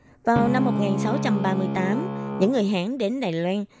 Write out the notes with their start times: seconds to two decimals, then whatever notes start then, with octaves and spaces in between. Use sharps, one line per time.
0.36 C#3 G#3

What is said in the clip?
Vào năm 1638, những người Hán đến Đài Loan